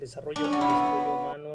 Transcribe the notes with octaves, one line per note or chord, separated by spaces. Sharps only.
D4
C#4
F#4
E4
B3